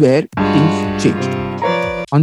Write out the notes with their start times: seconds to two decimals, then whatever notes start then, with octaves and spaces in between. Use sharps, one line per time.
0.37 G2 G#3 F4 F#4
1.13 C3 F4
1.62 F3 B4 C#5 D5 A#5